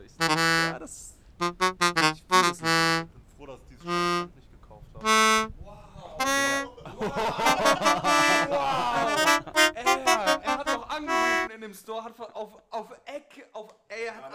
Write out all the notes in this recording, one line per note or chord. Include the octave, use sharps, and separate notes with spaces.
E3
D#3
E3
F3
F#3
F3
E3
D#3
F#3
F3
E3
F3
A3
C4
C#4
C4 D4
C#4 D#4
D4 E4
D4 E4
C#4
D4
D#4
D4 E4
D#4 F4
F4 G4
E4 F#4
C#4 D#4
C4 D4
C#4 D#4
E4 F#4